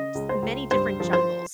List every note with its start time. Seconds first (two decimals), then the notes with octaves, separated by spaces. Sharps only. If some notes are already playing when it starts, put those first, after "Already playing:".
Already playing: C#3 D#5
0.15 C#2
0.29 C5
0.42 C#2
0.71 G2 C5
1.00 F3
1.13 C5